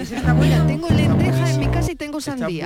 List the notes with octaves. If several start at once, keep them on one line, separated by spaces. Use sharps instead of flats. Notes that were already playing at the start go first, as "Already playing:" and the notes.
D#2 D#3
G#1 F#2 A2 C#3
C3
B1